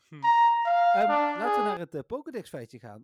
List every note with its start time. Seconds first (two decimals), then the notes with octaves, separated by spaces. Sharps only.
0.24 A#5
0.66 F5
1.09 D4
1.45 G#4